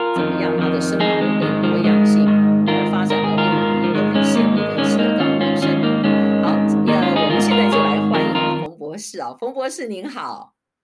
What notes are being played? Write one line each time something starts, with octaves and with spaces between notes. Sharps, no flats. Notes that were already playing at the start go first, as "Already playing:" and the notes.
Already playing: F4 A#4
F2 D#3
F2 D#3
F2 D#3 D#4 G#4
G#3
G#2 D#3 G#3
F3
G#2 D#3 G#3
G#2 D#3
G#2 D#3 F4 A#4
G#2 D#3 A#4
G#4
F4 A#4
G#2 D#3
F3
G#2 D#3 G#3
G#3 C#4
G#2 D#3 A#3 D#4
G#3
G#2 D#3 G#3 C#4
A#3 D#4
G#2 D#3 C#4 F4
C#4 F4
G#2 D#3 C#4 F4
A#3 D#4
G#2 D#3 G#3 C#4
G#2 D#3
G#2 D#3 A#3 D#4
C#4 F4
D#4 G#4
G#2 D#3 F4 A#4
F4 A#4
G#2 D#3 G#4 C#5
F2 D#3 F4 A#4
F4 A#4